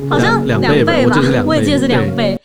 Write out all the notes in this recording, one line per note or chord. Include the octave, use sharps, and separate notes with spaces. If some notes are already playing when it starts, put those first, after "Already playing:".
Already playing: C#3 G#4
F#3 A#3 G#4
C#3 G#4
F#3 A#3
D#3 A#4
G#3 B3 B4
D#3
G#3 B3
C#3
F#3 A#3
C#3 C#5
F#3 A#3 F5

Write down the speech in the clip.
好像两倍吧，我也记得是两倍。